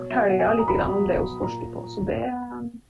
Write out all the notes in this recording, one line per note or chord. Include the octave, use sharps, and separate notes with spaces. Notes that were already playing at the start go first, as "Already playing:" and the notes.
Already playing: B2 C#5
F#3 E5
B2 F#5
G#5
F#3 D#6
A#5
B2 B5
F#3
B2
F#3
A#2 A#5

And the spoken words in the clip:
fortelle litt om det vi forsker på. Så det,